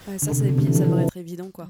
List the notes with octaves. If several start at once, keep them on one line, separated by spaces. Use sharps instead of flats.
D3
C3
B2
C3
D3
E3
F3
E3